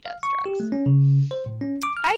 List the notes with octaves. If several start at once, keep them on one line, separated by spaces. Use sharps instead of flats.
F5
C#6
G4
A3
C#4
C#3
C5
A2
C#4
D6
F6